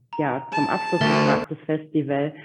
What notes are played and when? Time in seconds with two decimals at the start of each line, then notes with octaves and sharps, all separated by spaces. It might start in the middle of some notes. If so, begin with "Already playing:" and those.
0.13 A#5
0.53 A5 E7
1.01 D2 A#4 E5 A6